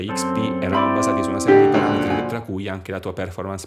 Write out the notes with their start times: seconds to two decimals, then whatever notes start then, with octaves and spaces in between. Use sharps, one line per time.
0.08 F#2 C4 A4
0.73 C4 E4 D5 E5 B5
1.48 A1 D3 G4
1.74 C#2 A#2 D3 F3 F#4
2.10 G#5